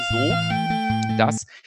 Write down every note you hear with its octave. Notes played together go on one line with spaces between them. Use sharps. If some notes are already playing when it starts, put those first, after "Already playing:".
Already playing: F5
A2
E3
A3 G5
A3
A2
A3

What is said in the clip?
so, dass,